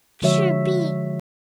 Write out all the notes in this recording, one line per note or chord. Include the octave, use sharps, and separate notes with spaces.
D3 F3 G#3 F#4 C#5 E5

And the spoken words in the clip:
赤壁。